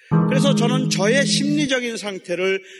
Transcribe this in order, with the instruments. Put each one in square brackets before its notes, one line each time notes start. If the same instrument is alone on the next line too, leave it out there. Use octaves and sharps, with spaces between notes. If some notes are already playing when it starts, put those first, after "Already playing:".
[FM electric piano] D#3 E3 G#3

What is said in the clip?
그래서 저는 저의 심리적인 상태를